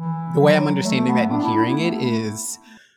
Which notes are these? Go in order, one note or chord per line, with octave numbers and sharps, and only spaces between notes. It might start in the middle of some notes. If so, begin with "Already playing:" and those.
Already playing: E3
F#3
F#3
A3
B3
D4
E4
E4
B3
A3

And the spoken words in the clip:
the way I'm understanding that and hearing it is